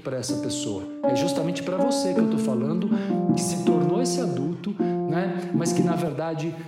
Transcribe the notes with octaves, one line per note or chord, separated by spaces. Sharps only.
D4
C#4
C#4
A3
G3
F3
E3
F3
F3
E3
F3
E3
F3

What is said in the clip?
para essa pessoa. É justamente para você que eu estou falando, que se tornou esse adulto, né? mas que na verdade